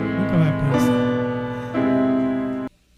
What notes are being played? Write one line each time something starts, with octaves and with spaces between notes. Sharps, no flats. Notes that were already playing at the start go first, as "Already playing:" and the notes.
Already playing: A2 E3 G#3 C4
B2 B3 D4
C3 G#3 C4 E4